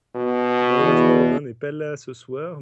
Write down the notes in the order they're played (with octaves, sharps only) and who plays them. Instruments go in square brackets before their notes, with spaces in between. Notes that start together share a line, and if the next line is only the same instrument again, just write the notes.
[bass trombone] B2
[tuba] E2